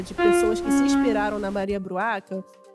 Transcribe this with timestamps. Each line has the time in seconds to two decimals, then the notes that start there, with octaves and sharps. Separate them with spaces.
0.19 F4
0.65 C#4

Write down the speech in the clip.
De pessoas que se inspiraram na Maria Bruaca.